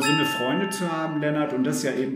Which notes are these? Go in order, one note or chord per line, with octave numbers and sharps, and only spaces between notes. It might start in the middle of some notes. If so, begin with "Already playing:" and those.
A5 E6 G#6 A6 F7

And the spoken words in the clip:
so eine Freunde zu haben, Lennart. Und das ist ja eben